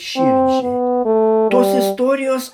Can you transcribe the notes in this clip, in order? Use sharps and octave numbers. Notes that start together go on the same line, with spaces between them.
C4
B3
A3
G3